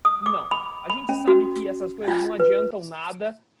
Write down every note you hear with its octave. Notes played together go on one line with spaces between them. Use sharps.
D#6
D6
B5
B5
C#4
F#4
F4
B4